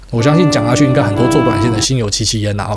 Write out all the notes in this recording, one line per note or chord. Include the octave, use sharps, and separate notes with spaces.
C3 D4
F#3
C#2
D#3 D4
C3
F#3
C#2 E4
D#3
C3
F#3